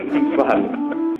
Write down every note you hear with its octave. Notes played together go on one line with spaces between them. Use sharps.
D4
E4
E4
C4
A#3
C4
D4
E4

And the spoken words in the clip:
Paham?